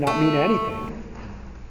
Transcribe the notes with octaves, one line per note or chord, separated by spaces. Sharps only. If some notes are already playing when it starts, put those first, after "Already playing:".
A3